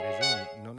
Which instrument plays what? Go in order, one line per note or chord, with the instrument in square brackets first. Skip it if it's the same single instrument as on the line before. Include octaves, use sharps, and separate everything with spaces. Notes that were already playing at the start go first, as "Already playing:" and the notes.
Already playing: [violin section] G#4 C#5 E5
[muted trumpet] F#5